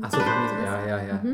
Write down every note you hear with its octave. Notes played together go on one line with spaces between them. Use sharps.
D4
B4
C5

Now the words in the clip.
Ach so, Familie, ja, ja, ja, mhm.